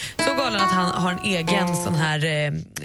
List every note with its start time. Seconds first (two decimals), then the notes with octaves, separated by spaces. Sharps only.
0.19 E4
0.59 F#4
1.47 F3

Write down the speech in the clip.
Så galen att han har en egen sån här, eh,